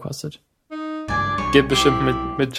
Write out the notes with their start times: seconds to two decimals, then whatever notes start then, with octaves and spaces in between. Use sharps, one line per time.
0.71 D#4
1.08 G#1 C#2 G2 D4 D5 G#5
1.38 B1 G3 C#5 G#5 C#6
1.71 E4 G4 C5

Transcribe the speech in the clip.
kostet. Geht bestimmt mit, mit